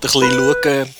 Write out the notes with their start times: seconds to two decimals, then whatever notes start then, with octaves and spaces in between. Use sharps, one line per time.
0.22 B4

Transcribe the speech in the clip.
bisschen schauen,